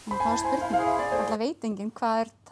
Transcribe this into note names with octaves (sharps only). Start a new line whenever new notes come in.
C5 B5
G#5
E4 A5
C5 G#5
E4 F5
G#4 F5
E5
G#4 D5
A3 C5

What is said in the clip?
en þá er spurning, alltaf veitingin hvað er